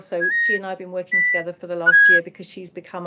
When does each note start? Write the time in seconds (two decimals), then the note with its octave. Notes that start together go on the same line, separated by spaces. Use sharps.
0.21 G#6
0.31 A#6
1.12 B6
1.86 F#6
1.92 G#6